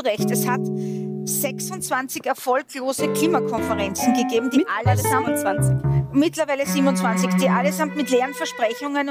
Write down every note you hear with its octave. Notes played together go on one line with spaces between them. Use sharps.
D3 G#3 F#4
D3 G3 A4 C5
F2 E4
C4 D5 F#5 G#5
A#4
G#2
A4
D4
C2
C#2
F#3
B4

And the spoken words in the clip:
Recht, es hat 26 erfolglose Klimakonferenzen gegeben, die mittlerweile allesamt 27. mittlerweile 27, die allesamt mit leeren Versprechungen